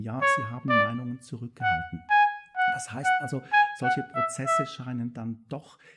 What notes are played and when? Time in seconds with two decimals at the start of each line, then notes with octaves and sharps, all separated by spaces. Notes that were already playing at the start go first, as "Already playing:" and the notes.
0.22 C#5
0.69 D5
1.62 F#5
2.10 G#5
2.57 F#5
3.04 F#5
3.52 G#5
3.84 F#5
4.15 E5
4.46 E5